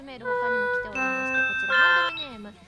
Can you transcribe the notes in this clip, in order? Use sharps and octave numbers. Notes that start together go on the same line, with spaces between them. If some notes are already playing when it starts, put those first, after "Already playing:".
B4
C4 E7
G6
C5 F6 A6 G7